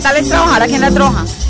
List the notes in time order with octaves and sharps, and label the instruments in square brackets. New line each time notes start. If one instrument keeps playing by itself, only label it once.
[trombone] C3 [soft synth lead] C#4
[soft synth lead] C#4
A#3
[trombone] D#3 [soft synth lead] C4
[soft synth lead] G#3
A#3
[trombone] F3 [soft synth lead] G#3
[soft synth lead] G3
G3
C#3